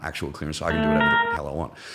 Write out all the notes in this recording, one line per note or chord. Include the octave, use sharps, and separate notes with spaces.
A3
A#4